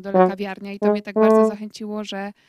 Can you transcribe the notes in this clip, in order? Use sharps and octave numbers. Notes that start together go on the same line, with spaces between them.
F#3
G#3
A3